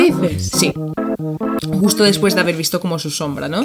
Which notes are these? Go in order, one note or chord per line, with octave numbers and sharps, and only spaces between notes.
D#3 F#3 C4
F#2
D#3 F#3 C4
D#3
A3 C4 E4
D#3
A3 C4 E4
D#3
A3 D#4
D#3
A3 D#4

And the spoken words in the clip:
dices? Sí. Justo después de haber visto como su sombra, ¿no?